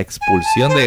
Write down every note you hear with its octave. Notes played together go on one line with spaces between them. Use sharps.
G#5
A5
C5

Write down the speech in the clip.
expulsión de